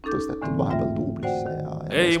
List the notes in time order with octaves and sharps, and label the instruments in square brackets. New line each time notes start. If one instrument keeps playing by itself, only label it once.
[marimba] C#4 D#4 A4 D6 G6
E2 A2 D3 E3 A#3 C4
G#2 A3 F4 E5 G5 A#6
F#4 C5 D5 F#5 G5
D#3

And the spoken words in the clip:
tõstetud vahepeal duublisse ja, ja. ei